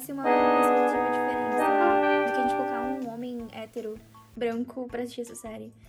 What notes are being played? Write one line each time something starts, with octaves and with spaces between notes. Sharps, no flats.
B3 D4 D#4 G#4 D#5
B3 D#4 G#4
D4 D#4 G4 D#5
F4 F5
G4 G5
D4 G4